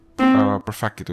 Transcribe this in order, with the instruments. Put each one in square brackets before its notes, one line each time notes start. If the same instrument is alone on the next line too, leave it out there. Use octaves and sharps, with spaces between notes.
[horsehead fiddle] C4